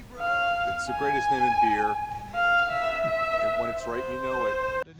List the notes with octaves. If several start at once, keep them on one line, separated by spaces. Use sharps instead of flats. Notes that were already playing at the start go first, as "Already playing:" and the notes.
F5
G#5
F5
E5
E5
C5